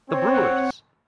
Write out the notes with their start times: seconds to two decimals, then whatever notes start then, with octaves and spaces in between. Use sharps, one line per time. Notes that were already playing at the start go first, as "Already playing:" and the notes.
0.10 C4 C#5
0.33 F#5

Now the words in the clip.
the Brewers.